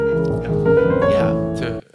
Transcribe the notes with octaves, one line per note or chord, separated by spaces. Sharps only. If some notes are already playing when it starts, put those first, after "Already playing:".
Already playing: C#2 A#4
C#3 E3
A#1
G#2 D#3 G#3
F#1 A#4
B4
F2 D3
C5
A#1 C#5
A2 E3 A3